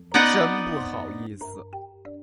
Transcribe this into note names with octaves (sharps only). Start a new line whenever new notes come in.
B3 D#4 B4 D5 D#5 F#5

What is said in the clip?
真不好意思。